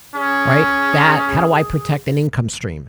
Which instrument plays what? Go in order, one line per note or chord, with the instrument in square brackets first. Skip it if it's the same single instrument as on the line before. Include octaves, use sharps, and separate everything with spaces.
[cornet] C#4 [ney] G#4